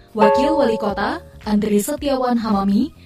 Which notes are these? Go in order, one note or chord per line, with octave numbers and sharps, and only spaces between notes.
G#4 C#5 A5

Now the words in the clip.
Wakil Wali Kota, Andri Setiawan Hamami,